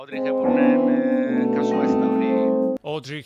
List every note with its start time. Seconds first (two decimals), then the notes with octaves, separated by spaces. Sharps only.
0.12 G#3 C4
0.44 E3 B3 C#4 D4
0.94 C4
1.26 B2 A3
1.71 G3 C4 D#4
2.24 C5